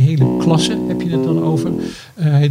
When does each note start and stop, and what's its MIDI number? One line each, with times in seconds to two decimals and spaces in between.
0.20 0.53 35
0.57 1.05 35
1.12 1.27 48
1.28 1.64 40
1.65 1.87 28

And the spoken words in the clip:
hele klasse heb je het dan over, eh,